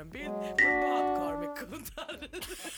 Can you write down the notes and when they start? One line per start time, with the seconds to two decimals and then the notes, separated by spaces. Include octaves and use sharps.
0.20 F#3 G#3
0.59 D4 F#4 A#6 B6